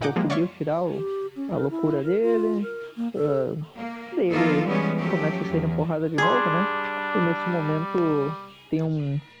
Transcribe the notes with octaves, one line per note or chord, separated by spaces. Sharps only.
A#2 D#4 F#5 D6 F#6 G6
F3 G3 G#3 A#3
C#5 D5 E5 F5 C6 C#6
G4
C#4
A#4
E4
A#4
F4
A#4
A#3
A4
A#3
F3 A#3 B3 D#4 F4 A4
E3 G3 G#3 B3 C#4
F3 F#3 A3 C#4 G4
E2
G3 D4 G#4 C6 G#6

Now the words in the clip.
conseguiu tirar o- a loucura dele. Ah, daí ele começa a sair na porrada de novo, né? E nesse momento tem um,